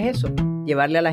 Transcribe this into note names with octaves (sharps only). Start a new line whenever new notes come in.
F3
B2
C#3
E3